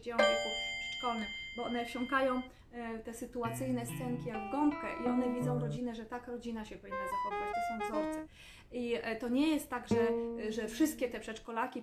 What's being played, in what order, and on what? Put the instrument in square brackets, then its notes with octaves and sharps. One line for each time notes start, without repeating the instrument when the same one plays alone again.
[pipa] A#3 D5 G5 [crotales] C7 G7
[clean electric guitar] B2
C#3 E3
G4
[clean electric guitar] E4 [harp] E6 F6
[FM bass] B3
[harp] D3 D4
[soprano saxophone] C5
B5
G#4
F5
G#4
D#4
[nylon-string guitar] A#3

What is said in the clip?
dzieją w wieku przedszkolnym, bo one wsiąkają e, te sytuacyjne scenki jak w gąbkę i one widzą rodzinę, że tak rodzina się powinna zachowywać, to są wzorce. I e, to nie jest tak, że, że wszystkie te przedszkolaki